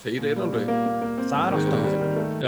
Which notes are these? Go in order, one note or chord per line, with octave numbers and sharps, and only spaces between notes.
A#2
G3
A#2
A#3
A#3
A#3
C4
G#2
D#3
G3
G3
D#3
A3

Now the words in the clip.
þeir eru alveg Það er alltaf Eh, uh,